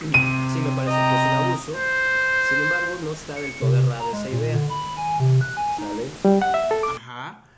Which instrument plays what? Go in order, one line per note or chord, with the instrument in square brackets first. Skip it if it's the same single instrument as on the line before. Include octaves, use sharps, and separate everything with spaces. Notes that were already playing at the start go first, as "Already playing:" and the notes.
[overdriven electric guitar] C3 [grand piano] D#7
[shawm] D#5 [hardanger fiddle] G5 A#5
[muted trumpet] C5
[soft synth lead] C#7
C3
A#5
G#3
A#2
D3
B5
G#5
C3
F#6
G#5
D#4
[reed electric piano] G3
F#5
E5
A4
D6